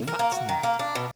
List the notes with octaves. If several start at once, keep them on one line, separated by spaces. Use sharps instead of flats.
A#4
A#3
F#4
D#3
A#3
D4
B2